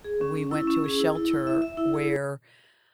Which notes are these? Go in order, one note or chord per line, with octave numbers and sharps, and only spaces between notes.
G#4
C#4
C#4
E4
C#4
G#4
E4
E4
E4
E5
E5
E4
G#4